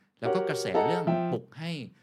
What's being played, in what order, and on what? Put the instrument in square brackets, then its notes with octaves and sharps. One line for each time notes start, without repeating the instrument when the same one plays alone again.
[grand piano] F#4 G4 A#4 C#5 F#5
G#4 A4 D#5 F#5 A#5
F3 E5 G5